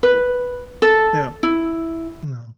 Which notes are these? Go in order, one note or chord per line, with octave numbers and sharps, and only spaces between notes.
B4
A4
E4